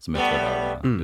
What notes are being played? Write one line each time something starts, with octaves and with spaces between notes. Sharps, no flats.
G3 A3 B3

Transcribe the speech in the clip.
som utrydder, mm.